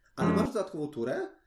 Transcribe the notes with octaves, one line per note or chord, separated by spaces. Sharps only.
F#2 F3 G#3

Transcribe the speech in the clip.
ale masz dodatkową turę,